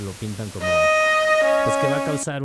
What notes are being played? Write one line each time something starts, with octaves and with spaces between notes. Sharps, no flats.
D#5
C#4